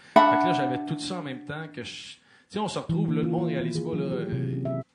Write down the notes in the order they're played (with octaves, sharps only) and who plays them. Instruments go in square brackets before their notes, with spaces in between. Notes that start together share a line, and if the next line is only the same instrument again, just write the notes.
[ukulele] D4 E5 F#5 B5
[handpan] E3
A#3
F4
E4
D#3
G#4
F#3
G4
C3
C#4
E5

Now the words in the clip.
fait que là j'avais tout ça en même temps que je tu sais on se retrouve là, le monde réalise pas là euh,